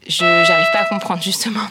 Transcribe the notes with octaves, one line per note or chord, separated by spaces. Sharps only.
E5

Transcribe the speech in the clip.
Je n'arrive pas à comprendre, justement.